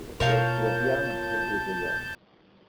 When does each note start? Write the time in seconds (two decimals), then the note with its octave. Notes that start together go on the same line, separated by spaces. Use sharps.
0.20 B2 F4 A#4 C#5 F5 A5 G6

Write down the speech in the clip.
дело. Взять Кириатьям, это совсем третье дело.